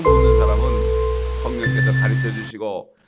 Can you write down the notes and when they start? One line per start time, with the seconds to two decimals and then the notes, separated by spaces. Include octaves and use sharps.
0.05 B1 A4 B4 C6
1.63 C3 A6